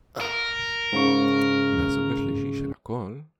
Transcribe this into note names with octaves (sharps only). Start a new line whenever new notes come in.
A#4
G#2 C#3 C#6